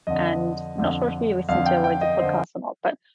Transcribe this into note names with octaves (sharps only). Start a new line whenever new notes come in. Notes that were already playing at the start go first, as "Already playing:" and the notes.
F2 D3 D#5
F2 D3
F2 D3 F5
G5
G5
D#5
D3 C5